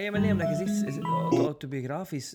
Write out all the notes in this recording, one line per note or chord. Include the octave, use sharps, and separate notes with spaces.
A1 G2 D#3 G3
F#3 E5
G#3
C#3
E3 B5
B2 C#4 E4 F4 G4 G#4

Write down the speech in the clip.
ja, maar nee, omdat je zegt is auto- autobiografisch.